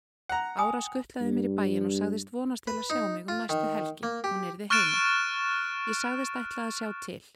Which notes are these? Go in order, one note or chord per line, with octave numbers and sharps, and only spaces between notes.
F#5 A#5
G5 G#5 D#6
G2
B4
D#4
F4
D#3
A#3
G4
C#6 F6 F#6 A6 D7 E7